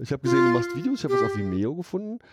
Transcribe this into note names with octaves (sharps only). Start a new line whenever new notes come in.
F4
G4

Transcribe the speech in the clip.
Ich habe gesehen, du machst Videos. Ich habe was auf Vimeo gefunden.